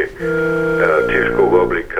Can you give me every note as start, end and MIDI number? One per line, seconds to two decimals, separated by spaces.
0.21 0.91 52
0.21 1.70 70
0.97 1.74 34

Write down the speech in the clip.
e, teškog